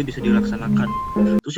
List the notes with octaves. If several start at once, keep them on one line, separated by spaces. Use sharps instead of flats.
G#3 B3 A#4
C#3 G#3
C6
G#3 F4 A4 C5